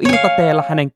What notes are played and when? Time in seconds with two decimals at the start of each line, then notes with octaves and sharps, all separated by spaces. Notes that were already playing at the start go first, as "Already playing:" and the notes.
0.05 C#5
0.09 G#5
0.13 F5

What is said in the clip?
iltateellä hänen